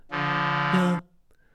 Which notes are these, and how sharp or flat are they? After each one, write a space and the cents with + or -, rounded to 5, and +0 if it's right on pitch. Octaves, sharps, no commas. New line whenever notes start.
D3 -30 F3 +0